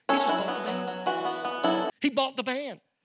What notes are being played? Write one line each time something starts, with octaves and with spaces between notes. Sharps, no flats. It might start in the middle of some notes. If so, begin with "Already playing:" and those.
C#4 A4 C#5
F#3 E4
B3
F#3
F#3
E3 F#4
B3
B3
F#3 E4 A4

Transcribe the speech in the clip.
He just bought the band. He bought the band.